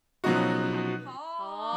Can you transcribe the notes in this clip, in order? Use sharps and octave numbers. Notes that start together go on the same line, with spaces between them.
B2 F3 F#3 C#4 D#4 F#4